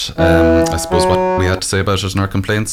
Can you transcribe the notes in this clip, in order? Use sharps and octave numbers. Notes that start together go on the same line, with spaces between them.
E3
F#3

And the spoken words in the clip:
um, I suppose, what we had to say about it in our complaints.